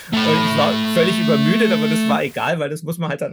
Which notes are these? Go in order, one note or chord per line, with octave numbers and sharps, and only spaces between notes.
A3 B5